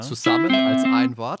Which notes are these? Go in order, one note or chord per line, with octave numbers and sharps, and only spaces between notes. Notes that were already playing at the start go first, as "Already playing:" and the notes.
E4
C4 E5
C4